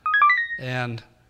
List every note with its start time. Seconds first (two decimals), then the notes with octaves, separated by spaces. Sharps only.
0.06 D#6
0.14 G#6
0.22 D6
0.30 B6
0.37 A#6